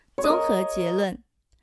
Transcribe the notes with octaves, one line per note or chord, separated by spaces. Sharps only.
C#5
D#5
A#4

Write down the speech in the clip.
综合结论，